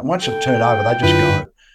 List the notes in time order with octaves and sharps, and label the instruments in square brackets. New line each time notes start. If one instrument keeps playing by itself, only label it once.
[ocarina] A4 [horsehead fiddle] G5
[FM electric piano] F#2 D3 E4 [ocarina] F4 [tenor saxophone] B4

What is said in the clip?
Once a turnover, they just go.